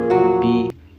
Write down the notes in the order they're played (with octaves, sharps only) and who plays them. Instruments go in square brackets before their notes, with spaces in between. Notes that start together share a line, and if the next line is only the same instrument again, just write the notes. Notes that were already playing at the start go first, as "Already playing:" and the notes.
Already playing: [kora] A#2 F3 A#3 C#4 G#4
F#3 F#4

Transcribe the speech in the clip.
Be